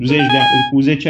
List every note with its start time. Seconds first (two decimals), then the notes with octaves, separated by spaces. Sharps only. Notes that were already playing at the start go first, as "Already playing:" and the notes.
0.09 A#4
0.19 G5
0.29 G#5
0.39 G#5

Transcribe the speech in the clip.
10, de ani, cu 10